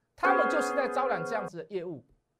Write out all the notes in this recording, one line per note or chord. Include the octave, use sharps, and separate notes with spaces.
B3 C#4 G#4 C5